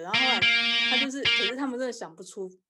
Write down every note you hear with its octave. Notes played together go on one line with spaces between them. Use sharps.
A#3
A#3
A#3